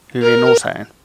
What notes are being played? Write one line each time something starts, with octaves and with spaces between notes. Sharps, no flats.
A#4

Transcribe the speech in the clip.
hyvin usein